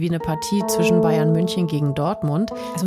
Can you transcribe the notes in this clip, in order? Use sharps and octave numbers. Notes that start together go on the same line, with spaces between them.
A#4
A3
B3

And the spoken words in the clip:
wie eine Partie zwischen Bayern München gegen Dortmund. Also